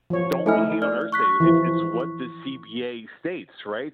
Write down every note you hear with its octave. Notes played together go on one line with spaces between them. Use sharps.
F3 C#5
A3 D#4 E4 A4 G#5 F6
D5 F6
C#6 F#6 B6
E3 F3